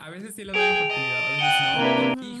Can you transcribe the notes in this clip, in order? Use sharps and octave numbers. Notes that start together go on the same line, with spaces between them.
G#4 G5 D7 F7
D#5 A5
F#5 G5 F#6 D#7 G7
C3 A#3 D4 E4 B4